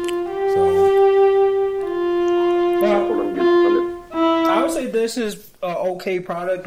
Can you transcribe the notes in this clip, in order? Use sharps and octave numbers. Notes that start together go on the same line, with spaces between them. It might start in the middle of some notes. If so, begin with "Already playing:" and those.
Already playing: F4
G4
F4
F4
E4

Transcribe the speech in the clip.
So That's what I'm getting from it. I would say this is a okay product.